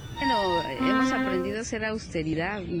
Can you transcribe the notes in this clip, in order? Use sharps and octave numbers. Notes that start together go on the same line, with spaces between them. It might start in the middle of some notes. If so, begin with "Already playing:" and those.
A#5
C4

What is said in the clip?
Bueno, hemos aprendido a ser austeridad,